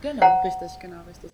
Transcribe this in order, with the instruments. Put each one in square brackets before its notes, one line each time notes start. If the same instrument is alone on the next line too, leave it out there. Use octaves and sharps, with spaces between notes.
[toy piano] C5 F#5 A#5